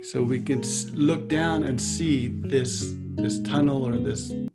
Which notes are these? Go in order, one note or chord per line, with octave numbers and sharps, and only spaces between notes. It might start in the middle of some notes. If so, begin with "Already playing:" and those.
Already playing: F#4
G#2 E3 G#3
G#4
B2 G#3 A#4
A#2 G#3
E2 B2 G#3 G#4
E2 D#3 G#3
F#2 D#3 G#3
G#2 F#3
F#2 C#3 F#3
A#2 G#3 D#4
B2 F#3
A#3
E2 C#3 F#3 B3
C#3 G#3 B3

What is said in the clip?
So we can look down and see this this tunnel or this